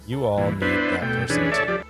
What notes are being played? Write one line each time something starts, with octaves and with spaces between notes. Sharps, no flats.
A#2 E3
B3 D4 E4 B4 C5
B2 A3 G5
E3 C#4 D4 G#4 B4
A4 C#5 D5 E5 A5
F3 G4 D5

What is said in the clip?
you all need that person too.